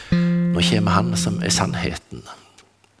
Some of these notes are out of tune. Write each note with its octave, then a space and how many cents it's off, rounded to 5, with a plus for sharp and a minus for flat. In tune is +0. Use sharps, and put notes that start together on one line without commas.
F3 -10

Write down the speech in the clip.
Nå kommer han som er sannheten.